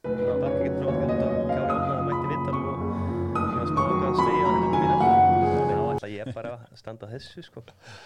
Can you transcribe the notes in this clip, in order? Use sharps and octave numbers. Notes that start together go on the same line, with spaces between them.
F1 B4
C#3
C#5
F#3
D#2 C#5
D#5
F1
D#5
C#3
F5
F#1 D#6
F3
B5
F#1
F2 C#6
F#1
F3
F1 D#6
D#3
C#6
F#3
F2 B5
F1 A#5
D#3 G#5
F#1 F#5
F3
G#4
F#1